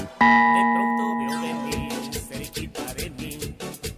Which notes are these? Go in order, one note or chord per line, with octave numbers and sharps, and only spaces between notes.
A#3 G#5 B5 A#6 B6